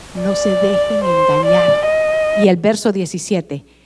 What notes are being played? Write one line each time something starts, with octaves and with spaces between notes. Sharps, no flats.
D5
C5
D5
D#5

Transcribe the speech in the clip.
no se dejen engañar. Y el verso 17,